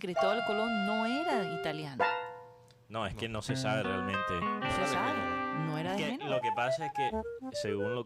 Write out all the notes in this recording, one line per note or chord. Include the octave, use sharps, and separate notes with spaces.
E5 F5 G5 C#6
G4
B4 F5 A5 A#5
C3
B3 C#5
C5 D#5
G#3 B3 C#6
C4 D4 G4
D#5
A5
G#5
E5
G#5
G#5
A3
A#4
C4
D5
A4
B4